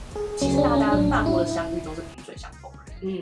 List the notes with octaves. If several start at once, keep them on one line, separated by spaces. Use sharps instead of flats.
G#4
D2 C#3 F#3 C#4
D4
C#4
A1 A2 F#3 D4
E4